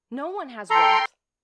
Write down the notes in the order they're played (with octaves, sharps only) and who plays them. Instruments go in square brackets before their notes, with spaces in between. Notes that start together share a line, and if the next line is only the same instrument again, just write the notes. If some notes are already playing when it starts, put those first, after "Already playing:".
[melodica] A4 A#5 [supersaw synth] G5 C6